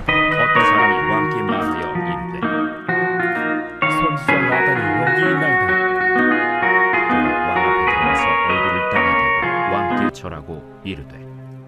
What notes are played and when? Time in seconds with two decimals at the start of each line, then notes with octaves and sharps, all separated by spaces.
0.08 D#3 B4 D#5
0.31 B4 D#5
0.55 A#3 D#4 A#4 C#5
0.78 F#4 A#4
1.01 D#3
1.49 A#3 D#4
1.95 F3
2.43 A#3 D#4
2.88 F3 F#4
3.20 F4
3.35 A#3 D#4
3.82 D#3 C#5 F5
4.28 F#3 C#4 G#4 B4
4.52 F#4 A#4
4.75 D#3 F4 G#4
5.07 F#4
5.22 F#3 C#4
5.38 F#4
5.69 F#3 F#4
6.01 F#4
6.16 B3 D#4
6.31 F4 G#4
6.62 F#3 F#4 A#4
6.93 F4 G#4
7.09 B3 D#4
7.25 F4 G#4
7.55 F#3 F#4 A#4
7.87 G#4 B4
8.02 A#3 C#4
8.19 A#4 C#5
8.49 F#3 B4 D#5
8.96 A#3 C#4 A#4 C#5
9.42 F3 F4 G#4
9.90 G#3 B3 D#4